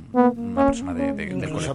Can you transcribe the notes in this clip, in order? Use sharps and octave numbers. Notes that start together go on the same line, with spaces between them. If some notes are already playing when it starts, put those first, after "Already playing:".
A#3 B3
A#3
C#4
C#4
B3
A#3 C#4
G#3
F#3
D#3